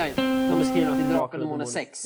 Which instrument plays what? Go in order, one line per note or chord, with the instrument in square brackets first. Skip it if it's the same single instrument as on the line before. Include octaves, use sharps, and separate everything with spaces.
[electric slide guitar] C4